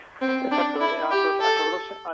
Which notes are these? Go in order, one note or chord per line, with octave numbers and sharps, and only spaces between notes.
C4
D4
E4
G4
A4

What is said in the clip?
Exacto, eh, a esos, a esos, dos, a